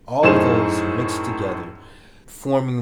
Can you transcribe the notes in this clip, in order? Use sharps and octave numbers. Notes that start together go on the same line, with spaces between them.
F#2 A2 D#4 G#4 C5 E7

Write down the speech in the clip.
all of those mixed together, forming